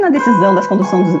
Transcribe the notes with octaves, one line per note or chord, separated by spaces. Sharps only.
B4 C5
G#5 C#6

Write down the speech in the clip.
na decisão das conduções